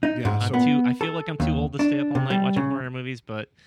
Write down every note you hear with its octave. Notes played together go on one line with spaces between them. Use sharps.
D#4
G#2
B3
A4
D#2
D4
C3
G3
C#3